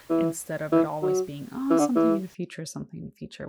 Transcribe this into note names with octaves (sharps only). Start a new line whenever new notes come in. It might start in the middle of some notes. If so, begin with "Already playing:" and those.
E3
E3
F#3
E3
D3
E3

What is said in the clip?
instead of it always being, oh, something in the future, something in the future.